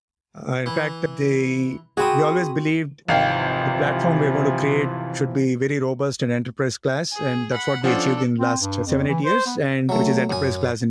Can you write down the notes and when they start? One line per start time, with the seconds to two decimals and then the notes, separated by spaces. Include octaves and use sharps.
0.66 E3
1.97 C4 F#4 G#4 B5 D#6
3.08 G#1 C3 E3 F3 F5 G5
7.13 G#4
7.52 F#5 B5
7.84 F3 C#4 D4 A4 F#5
8.40 C4
8.61 G2
8.87 F2
9.08 E3
9.24 C5
9.46 B3
9.89 F#3 A3
10.30 F#2 G#5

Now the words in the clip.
Uh, in fact, the we always believed the platform we are going to create should be very robust and enterprise class, and that's what we achieved in last seven eight years, and which is enterprise class in